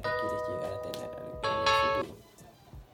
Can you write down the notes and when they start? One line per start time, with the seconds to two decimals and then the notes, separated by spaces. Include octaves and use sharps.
0.04 B4 D#5
1.44 A4 C#5
1.66 A4 C#5